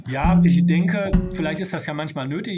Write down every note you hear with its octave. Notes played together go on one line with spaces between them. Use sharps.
F3
F#3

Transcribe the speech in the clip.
Ja, ich denke, vielleicht ist das ja manchmal nötig.